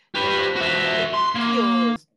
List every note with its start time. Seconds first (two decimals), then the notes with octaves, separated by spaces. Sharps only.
0.15 G4 B4
0.56 F#4 E5
1.13 C6
1.35 A#3